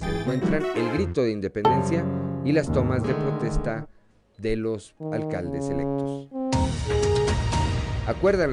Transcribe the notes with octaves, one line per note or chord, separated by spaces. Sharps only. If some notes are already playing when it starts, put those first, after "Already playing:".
G#1 E3 G#4 G5 A6
C#3 C4 A#6
D#3 F3 G3 A3 E4 F#4
F#4 E5
D#4 F4 G#4 A4 C5
F2
F#2 C#3 F3 G3 A4
D#2 G#2
D3 D#3 G#3 A3
D#3
C#3
C4
G#4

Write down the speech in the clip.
se encuentran el grito de independencia y las tomas de protesta de los alcaldes electos. Acuerdan